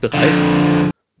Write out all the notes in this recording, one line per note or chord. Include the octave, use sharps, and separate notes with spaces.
F2 D3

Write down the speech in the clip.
bereit.